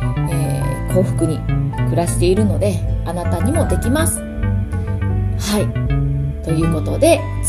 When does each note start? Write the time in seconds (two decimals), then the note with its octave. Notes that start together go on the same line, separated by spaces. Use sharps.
0.02 B2
0.17 D3
0.32 C#3
0.90 B2
1.49 C#3
1.78 B2
2.08 A#2
2.37 G2
3.25 F#2
3.40 F#2
3.55 F#2
3.69 E2
3.84 F#2
3.99 F#2
4.43 G2
4.73 F#2
4.87 G2
5.02 G2
5.60 A#2
5.75 B2
5.90 C#3
6.49 D3
6.63 E3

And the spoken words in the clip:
えー、幸福に暮らしているのであなたにもできます。はい。ということで